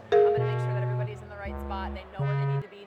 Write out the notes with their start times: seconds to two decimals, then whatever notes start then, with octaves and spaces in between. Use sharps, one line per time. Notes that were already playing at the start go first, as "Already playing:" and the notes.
0.12 G#4 A#4 F5
0.37 B2
1.45 C#2
2.19 C#3